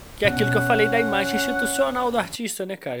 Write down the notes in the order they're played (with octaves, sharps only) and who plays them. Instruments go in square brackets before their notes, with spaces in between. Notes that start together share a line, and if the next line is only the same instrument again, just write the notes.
[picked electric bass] B2 [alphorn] C#4 [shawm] F#5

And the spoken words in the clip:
que é aquilo que eu falei da imagem institucional do artista, né, cara?